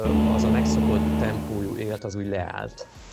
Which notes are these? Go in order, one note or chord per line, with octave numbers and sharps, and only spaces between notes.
D#2 A3 C4 D4